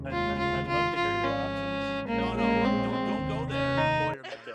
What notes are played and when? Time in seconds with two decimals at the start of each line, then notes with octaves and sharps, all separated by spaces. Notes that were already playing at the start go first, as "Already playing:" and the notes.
Already playing: F1 D#2 C#3 G#3 C#4
0.11 F4
0.38 F4
0.67 F4
0.95 G#1 G#2 F3 F4
1.24 C#4
2.08 A#1 A#2 G#3 A#3 C#4
2.36 A#3
2.65 C4
2.92 C4
3.20 F1 D#2 D#3
3.49 C#4
3.77 D#4